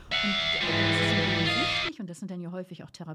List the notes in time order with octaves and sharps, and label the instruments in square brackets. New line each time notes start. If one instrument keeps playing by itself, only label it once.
[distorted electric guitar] E5 F#5
[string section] G#2 E3 F3 [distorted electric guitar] G3 G#3
[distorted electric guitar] F4 D#5 [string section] F5